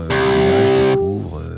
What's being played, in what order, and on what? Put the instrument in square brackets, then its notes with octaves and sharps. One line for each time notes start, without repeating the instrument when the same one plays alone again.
[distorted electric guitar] C2 [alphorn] G4